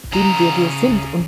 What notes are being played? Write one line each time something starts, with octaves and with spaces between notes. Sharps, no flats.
C#3 G#4 A#5